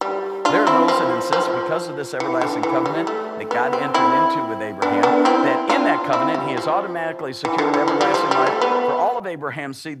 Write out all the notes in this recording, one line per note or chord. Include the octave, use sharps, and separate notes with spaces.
G3
D4 F4
C4 E4
F3
F3
E3
D3
E3
G3
A3
B3
C4
C4 E4
B3 D4
B3 D4
C4 E4
D4 F4
C4 E4
G3
F3
E3
D3
E3
F3
G3
F3
G3
A3
B3